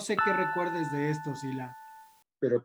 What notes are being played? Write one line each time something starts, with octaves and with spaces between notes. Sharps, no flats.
A5 E6 F#6 A6